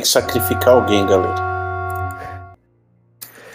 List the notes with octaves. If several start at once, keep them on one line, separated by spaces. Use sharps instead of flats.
F#2 F#4 F5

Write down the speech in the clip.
que sacrificar alguém, galera.